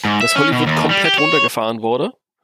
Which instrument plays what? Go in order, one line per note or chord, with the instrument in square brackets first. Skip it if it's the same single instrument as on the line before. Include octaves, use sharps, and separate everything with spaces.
[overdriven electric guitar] G#2
E5
C#4
B2
D#2
G3
G4
C#5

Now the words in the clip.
dass Hollywood komplett runtergefahren wurde.